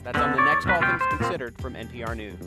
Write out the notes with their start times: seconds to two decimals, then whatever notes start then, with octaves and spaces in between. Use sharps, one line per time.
0.15 D3 B3 A4
0.38 C#5 D5
0.66 C2 F#3 B4
0.80 C#2 B2 F4 G4 G5
1.01 C5
1.20 A#2 A#3 C4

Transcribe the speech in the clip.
That's on the next All Things Considered from NPR News.